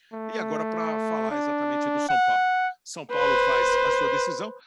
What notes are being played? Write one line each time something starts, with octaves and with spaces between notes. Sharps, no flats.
A3
D4
F#5
B4 C5